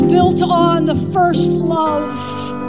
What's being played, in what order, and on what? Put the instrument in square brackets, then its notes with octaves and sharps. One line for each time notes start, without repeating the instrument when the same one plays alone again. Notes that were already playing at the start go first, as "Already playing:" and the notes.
Already playing: [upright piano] F2 D#3 G3 C4 F4
F2
D#3 G3 C4 F4
F2
D#3 G3 C4 F4